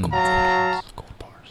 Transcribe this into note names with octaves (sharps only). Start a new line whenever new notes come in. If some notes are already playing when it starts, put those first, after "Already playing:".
F#3 F5 A5 A#5